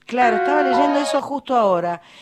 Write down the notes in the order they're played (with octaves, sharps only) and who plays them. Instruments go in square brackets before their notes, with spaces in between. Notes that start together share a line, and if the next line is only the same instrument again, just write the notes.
[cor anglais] F4 [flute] F#4 [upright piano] G6 A#6 B6
[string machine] C#5 D#5 G#5 [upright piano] F5 A5 B5